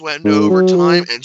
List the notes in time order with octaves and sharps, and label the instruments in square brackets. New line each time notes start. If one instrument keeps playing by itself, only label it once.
[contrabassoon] G#2
F#3
F3